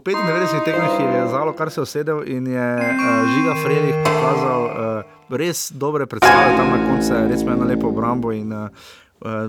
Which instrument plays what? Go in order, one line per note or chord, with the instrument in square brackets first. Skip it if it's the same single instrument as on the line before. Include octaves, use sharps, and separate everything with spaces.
[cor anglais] D#4 [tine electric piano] E4 G4 [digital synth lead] C6
[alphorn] G2 [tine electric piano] E4 F4 [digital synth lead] C5
[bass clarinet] C4 [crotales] C7 D#7
[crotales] C#6 D7 D#7
[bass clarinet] D#3
[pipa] D3 A3
[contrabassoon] A1 [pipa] D3 F3 F5 [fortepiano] F#4 G#5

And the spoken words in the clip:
95 tekmih je Zalo kar se usedel in je uh, Žiga Frelih pokazal uh, res dobre predstave tam na koncu, res ima eno lepo obrambo in uh,